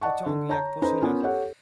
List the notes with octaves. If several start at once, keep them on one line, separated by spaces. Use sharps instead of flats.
D5 D#5 F#5 A5 C#6
D3
C#5 A5 A#5 G6
C#4 D#4 A4 B4 C5 A#5
B3 C#4 F4 A#4
G4 A4 C#5 F#5